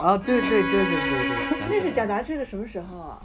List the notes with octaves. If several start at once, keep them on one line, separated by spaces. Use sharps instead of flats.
C#4 B4